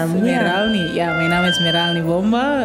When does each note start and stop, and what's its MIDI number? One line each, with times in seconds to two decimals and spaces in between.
0.22 0.94 91
1.09 1.46 77
1.47 1.97 91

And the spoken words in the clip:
naam? Ja. Ja. mijn naam is Meralni Bomba.